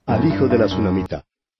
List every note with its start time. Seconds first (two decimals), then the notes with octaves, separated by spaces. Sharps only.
0.09 F#2 A2
0.30 G2
0.50 G2
0.71 F#2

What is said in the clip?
al hijo de la Sunamita.